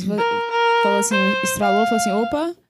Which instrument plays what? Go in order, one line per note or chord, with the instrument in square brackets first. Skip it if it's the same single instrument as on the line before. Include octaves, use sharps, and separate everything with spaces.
[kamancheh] A#4
A#4
C5
F5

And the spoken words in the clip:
Você fa- falou assim, estralou, falou assim, opa,